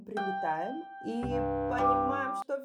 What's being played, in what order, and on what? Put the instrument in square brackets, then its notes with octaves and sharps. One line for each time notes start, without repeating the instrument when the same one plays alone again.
[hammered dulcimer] G5
[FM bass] C2 [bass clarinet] G2
[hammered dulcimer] G3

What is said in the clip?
прилетаем и понимаем, что